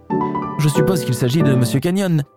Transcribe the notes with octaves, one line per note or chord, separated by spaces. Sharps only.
D3 F#3 A3 A5
B5
B5
D6
B2 F#3 A3 B4
A2 F#3 A3 D5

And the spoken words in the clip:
Je suppose qu'il s'agit de monsieur Canyon.